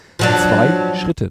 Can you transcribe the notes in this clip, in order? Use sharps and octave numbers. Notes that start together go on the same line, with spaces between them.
F3 F#3 D4